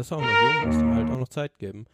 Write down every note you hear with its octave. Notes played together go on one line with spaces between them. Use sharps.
A#4
D#2